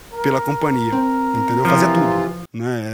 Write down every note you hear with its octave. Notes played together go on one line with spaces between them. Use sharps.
A#4
C4
C3 E3 F3 F4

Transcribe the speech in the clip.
pela companhia. Entendeu? Eu fazia tudo. Né?